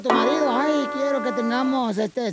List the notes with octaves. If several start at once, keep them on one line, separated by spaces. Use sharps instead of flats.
D3 C#4 D4 E4 F#4 B4